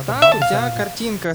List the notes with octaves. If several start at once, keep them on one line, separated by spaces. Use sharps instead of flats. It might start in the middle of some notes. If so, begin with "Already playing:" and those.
E5
A5
F5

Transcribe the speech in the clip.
а так у тебя заводить. картинка,